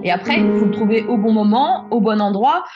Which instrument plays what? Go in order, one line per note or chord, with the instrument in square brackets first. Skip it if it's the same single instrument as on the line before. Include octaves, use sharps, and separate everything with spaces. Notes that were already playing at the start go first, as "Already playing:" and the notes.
Already playing: [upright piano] G3
A#3
G#3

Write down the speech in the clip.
Et après, faut le trouver au bon moment, au bon endroit.